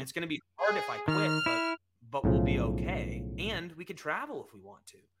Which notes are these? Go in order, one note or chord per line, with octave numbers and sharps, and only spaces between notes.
G#4
D#3 F6
E4
B1 A2 C#3 F3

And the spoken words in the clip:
It's going to be hard if I quit, but, but we'll be okay. And we could travel if we want to.